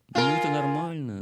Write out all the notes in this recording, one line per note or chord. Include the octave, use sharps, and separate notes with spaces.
F4 A#4 G#5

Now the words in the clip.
Ну это нормально.